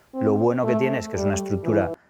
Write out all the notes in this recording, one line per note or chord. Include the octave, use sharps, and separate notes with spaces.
C4
A3
G3
E3